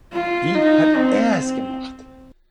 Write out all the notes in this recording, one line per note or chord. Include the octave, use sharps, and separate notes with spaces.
F4
D#4
C4
C4